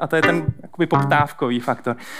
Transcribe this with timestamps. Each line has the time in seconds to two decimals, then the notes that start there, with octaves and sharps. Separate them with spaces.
0.23 B3 D4 G4
0.94 C#3 G3 D4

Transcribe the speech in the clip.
A to je ten jakoby, poptávkový faktor.